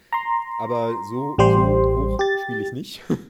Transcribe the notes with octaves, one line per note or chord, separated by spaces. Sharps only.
A#5 C6
A1 G3 G4 C5 C6
G4 A6